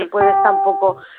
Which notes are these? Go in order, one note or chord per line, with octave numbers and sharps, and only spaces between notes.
G4